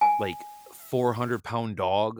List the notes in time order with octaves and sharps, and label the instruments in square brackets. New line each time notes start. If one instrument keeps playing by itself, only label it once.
[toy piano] G#5